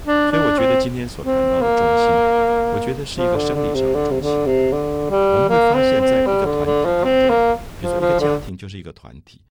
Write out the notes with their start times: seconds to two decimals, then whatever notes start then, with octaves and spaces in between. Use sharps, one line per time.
0.06 D4
0.32 D4
0.58 C4
1.23 C4
1.61 A#3
3.17 F3
3.36 D3
3.55 D3
3.75 C3
3.94 D3
4.11 C3
4.21 D3
4.46 C3
4.72 D3
5.10 G3
5.49 A#3
5.75 C4
6.00 C4
6.27 G3
6.45 D3
6.65 D3
6.85 F3
7.04 C4
7.29 A#3
7.82 F3
8.01 F3
8.20 D3